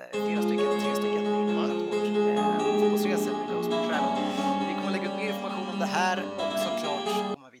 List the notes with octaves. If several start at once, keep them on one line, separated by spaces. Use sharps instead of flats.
G#3 C5
F3
G#3 C#5
C5
G#3 C#5
G#2
G#3
F3
F3
G#3 C5
G#3
A#1 G#4
G#2 G4
G#3
A#1
G#3
A#1
A#3 E4
G2 C#4
G2 C4
G2 C#4
G3
G3
G3
A#3
G3
G3
G3
G2
A#3 E4
E4
A#3 F4
A#3 G4
G3 G#4